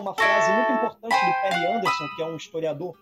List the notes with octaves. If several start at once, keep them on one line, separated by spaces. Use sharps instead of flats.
E4 F#4 A4
C5 G5 G#5 B5
F5 F#5
B5 D#6 E6